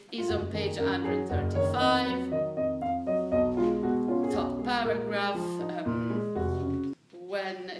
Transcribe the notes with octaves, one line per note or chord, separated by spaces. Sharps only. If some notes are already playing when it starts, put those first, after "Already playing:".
F4
F#1 F#4
D#3 G#4
F#2 A#4
F#3 G#4
F#1 F#4
D#3 C#5
F2 D#5
F#3 B4
D#3 D#5
F2 D#5
F2 F5
F#3 D#5
B1 D#5
G#3 F4
B2 F#4
C#4 F4
G#4
B1 F#4
G#3 G#4
A#2 A#4
G#3
F3
D#4
A#2
G#3
F1 F#4
C#3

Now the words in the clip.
is on page 135, top paragraph, um, when